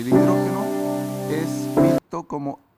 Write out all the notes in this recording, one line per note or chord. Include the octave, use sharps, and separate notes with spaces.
C3 G3 D4
D3 C4 E4